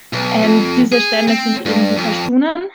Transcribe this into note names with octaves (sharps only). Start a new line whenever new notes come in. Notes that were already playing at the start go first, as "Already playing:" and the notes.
B1
F2
G#4
C4
G2
F2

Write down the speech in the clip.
Ähm, diese Stämme sind eben die Pashtunen.